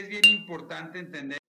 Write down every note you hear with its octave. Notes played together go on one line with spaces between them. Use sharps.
F7